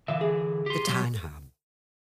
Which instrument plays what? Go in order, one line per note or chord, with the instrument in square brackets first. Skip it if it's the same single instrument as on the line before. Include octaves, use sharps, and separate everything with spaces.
[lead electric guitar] D3 E3 [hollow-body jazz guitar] E5 F5
[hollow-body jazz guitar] G#4
[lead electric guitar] G4 C6
[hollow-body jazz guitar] F#3